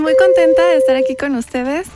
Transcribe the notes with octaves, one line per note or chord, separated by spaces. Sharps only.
C5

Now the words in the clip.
Muy contenta de estar aquí con ustedes.